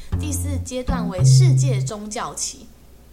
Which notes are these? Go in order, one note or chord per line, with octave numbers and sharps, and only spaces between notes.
F2
F3 B3
C3 D#3